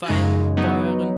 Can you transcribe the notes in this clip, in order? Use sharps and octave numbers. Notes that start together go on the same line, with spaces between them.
F#2 C#3 G#3 D#4
F#3 B3 D#4